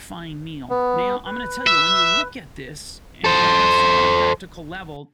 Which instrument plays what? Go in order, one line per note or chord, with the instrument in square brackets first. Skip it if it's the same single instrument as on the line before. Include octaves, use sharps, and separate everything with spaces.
[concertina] B3
B4
[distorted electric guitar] E5
[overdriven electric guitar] A4 C5